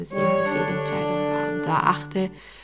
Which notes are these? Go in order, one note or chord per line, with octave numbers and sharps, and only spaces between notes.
G3 C#5
D3 D4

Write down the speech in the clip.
es eben eine Fehlentscheidung war. Und da achte